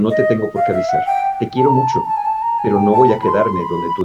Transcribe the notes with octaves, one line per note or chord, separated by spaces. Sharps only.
D#5
F5
E5
F#5
G5
A5
A#5
A5
A#5
A#5
A5
G#5
A5
A#5
G#5
G5
A5
B5
B5
C6
B5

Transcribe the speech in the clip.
no te tengo por qué avisar. Te quiero mucho, pero no voy a quedarme donde tú